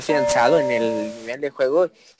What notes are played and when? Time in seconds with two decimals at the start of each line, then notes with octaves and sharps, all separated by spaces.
0.09 D5 A#5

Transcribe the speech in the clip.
afianzado en el nivel de juego.